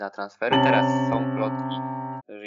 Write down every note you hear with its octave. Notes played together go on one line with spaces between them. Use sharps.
C3 C#4 A5 F#7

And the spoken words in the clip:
na transfery, teraz są plotki, że